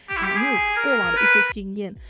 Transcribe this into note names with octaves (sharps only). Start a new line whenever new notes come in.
G4
E4
G4
G#4
A#4
B4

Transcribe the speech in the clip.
嗯，因为我过往的一些经验，